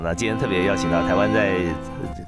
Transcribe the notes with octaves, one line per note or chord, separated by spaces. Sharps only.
E3 C4